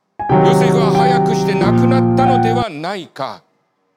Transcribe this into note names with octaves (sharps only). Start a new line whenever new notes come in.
G#5
C3 D#3 F#3 G5
G5
A#2 F3
G5
F#5